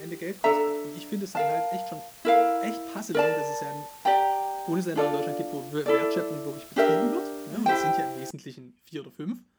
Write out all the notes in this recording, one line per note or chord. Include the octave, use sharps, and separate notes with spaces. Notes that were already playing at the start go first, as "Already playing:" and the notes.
Already playing: G4
D4 A4 E5 A#5
A#4 F5 A5
E4 A#4 F5
A#4 D5 A5
G4 D5 G5 A#5
D4 F4 A4 D5
E4 A4 D5
D4 G4 A#4 E5
E4 G4 C5 G5